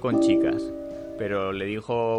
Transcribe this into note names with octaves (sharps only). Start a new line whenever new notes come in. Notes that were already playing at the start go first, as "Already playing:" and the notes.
C#4 E4 G4 D5 D#5